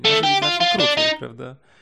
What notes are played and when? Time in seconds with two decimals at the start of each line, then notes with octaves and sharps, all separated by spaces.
0.05 A3
0.24 G4
0.43 F4
0.61 F4
0.80 D4
0.97 D#4